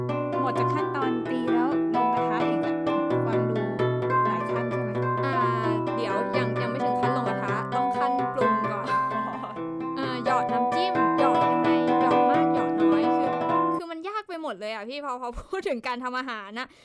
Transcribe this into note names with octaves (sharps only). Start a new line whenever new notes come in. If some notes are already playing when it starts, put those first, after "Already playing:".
Already playing: B2
C4 D4
B2 F4
B2 F4
B2 G4
E3 A4
E3
E3 G4
E3
B3 E4
E3
E3 D4
E3
C4 D4
B2
B2
A3
B2 A4
B2
C5
A3
D5
B2
D5
B2 D5
B2
C5
B2
F4
B2
B2 E4
C4 D4
G3 B4
B2 D5
C3 D5
B3
C3
G3
C3
B3
B3
C3
A3 C5
C3 D5
C4 C5
A3 C5
C4
E3
C4
C3
B3 D5
B3
B3 D5
E3 C5
B3 D4
E4
E3 D4
E3 D4
B3 C4
C4
B3 D4
E3
E3
E3
D4
B3 E4
E3 C4
D4
E4
E3 F4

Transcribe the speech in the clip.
หมดจากขั้นตอนตีแล้วลงกระทะอีกอะฟังดูหลายขั้นใช่ไหมอ่าเดี๋ยวยังยังไม่ถึงขั้นลงกระทะต้องขั้นปรุงก่อนเอ่อหยอดน้ำจิ้มหยอดยังไงหยอดมากหยอดน้อยคือคือมันยากไปหมดเลยอะพี่พอพอพูดถึงการทำอาหารนะ